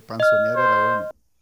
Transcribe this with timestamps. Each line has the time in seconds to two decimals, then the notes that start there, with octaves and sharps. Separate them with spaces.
0.20 D#5 F6
0.56 C5